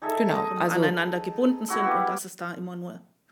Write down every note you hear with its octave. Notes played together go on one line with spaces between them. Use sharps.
D#4 G#4 A4 E5
D#5
E4 F#4 E6
B3 G4 F5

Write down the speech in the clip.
genau. also, aneinander gebunden sind und dass es da immer nur